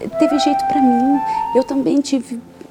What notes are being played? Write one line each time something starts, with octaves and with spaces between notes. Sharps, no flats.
E5
G5
A5
A#5